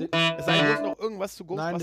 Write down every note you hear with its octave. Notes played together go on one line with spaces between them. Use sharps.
E3
E3
D3